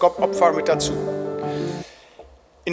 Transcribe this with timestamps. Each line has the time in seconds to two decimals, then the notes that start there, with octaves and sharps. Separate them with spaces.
0.18 G3
0.36 D4
0.53 A4
0.71 D3
0.89 G3
1.07 D4
1.25 A4
1.43 D3
1.60 F3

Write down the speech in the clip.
Opfer mit dazu. In